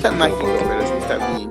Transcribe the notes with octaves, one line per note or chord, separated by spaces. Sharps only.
F2 C3 F3 A3 D4 E4
B4
F4 G4 G#4 B4 D5
E3 F3 G3 C4
A2 C#3 C#5 D5 F5
B3 D5 F#5 G#5 A5